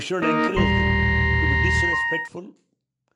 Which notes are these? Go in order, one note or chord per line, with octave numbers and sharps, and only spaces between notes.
A#3 D#4
D#1 A1 G3 A#5 C6